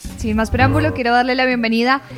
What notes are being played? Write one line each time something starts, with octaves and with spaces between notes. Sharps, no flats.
F#2
F2
F#2
F#2
G#2
F#2